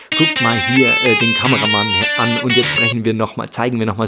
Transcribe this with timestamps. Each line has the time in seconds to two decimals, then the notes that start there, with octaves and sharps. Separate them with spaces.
0.12 D#4
0.37 C4
0.77 A4
1.06 G#4
1.21 C5
1.45 C#3
1.65 A#4
2.02 D4
2.50 F#4
2.63 D2
2.76 C#5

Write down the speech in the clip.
guck mal hier äh, den Kameramann an und jetzt sprechen wir nochmal, zeigen wir nochmal